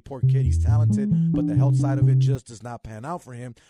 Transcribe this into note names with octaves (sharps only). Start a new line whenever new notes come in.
C3
E2
A2
G#3
E3
D4
C3
D4
C3